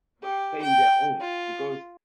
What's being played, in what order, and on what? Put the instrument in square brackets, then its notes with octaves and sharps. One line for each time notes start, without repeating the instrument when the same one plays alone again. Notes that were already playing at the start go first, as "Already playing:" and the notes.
[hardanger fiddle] G4
G5
F4